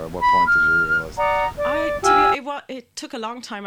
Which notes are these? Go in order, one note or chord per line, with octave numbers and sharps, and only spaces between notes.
B5
F6
D5 F#5 A#5 D#6
D5
F4 G4 G#5 E6